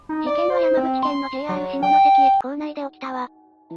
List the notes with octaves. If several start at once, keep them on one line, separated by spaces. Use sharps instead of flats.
D#4
D5
C5
C4
C6
F#3
G5